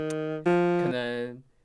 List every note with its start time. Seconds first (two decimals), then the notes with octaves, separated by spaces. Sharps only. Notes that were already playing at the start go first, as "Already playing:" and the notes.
Already playing: D#3
0.46 F3